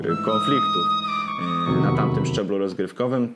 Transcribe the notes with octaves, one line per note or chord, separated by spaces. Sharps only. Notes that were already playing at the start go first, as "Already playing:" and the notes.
Already playing: G#2 E3 A3 D4
E6
D#6
D#6
D6
C#6
D6
D#6
F1 E2 C3 D#3 F#3 C#6
B5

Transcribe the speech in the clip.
e, konfliktów e, na tamtym szczeblu rozgrywkowym.